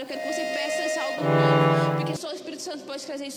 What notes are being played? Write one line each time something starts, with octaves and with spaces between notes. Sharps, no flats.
D#5 F5
D3 E3 G3 G#3